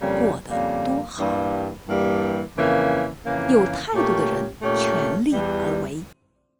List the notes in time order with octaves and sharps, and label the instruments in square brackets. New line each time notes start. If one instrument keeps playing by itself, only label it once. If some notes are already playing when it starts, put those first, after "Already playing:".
Already playing: [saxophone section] F2 C#3 G3 A#3
F2 C#3 G3 A#3
G2 E3 G3 A#3
G2 E3 G3 A#3
F2 C#3 E3 A#3
F2 C#3 E3 A#3
A#2 A3 C#4 G4 C#5
A#2 A3 C#4 G4 C#5
E2 E3 G3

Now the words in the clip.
过得多好。有态度的人全力而为。